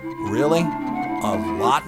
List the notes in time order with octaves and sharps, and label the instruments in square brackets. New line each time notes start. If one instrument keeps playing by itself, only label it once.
[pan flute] E4
E4
D#4
A3
D4
C4
F#5
E4
A3
E4
G4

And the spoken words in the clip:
Really? A lot